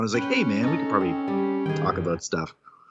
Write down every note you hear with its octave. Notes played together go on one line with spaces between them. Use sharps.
C#4 B4 G5
D#4 A4
C4
G3 G4
D#3 G#4 G5
F#2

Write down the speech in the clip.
I was like, hey man, we could probably talk about stuff.